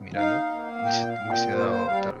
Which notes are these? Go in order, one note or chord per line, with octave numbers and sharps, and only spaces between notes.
D#4 F5
A#3
A#2 G5
F5
A#2
G5
A#3 C5
C5
G3 F5